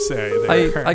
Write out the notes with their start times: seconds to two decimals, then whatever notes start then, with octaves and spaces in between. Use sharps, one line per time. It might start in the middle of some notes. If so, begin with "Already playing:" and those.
Already playing: G4 G#4
0.31 A#4
0.52 A#4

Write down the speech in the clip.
say there? I, I